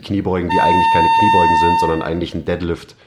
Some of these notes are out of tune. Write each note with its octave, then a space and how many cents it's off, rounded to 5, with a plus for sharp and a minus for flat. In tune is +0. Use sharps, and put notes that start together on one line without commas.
A#5 -45